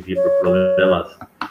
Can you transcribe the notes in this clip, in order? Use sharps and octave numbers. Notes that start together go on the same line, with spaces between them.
C#5
C#5